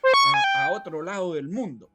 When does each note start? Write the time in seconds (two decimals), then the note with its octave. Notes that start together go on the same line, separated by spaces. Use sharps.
0.03 C5
0.14 C#6
0.24 C#6
0.34 G#5
0.44 G5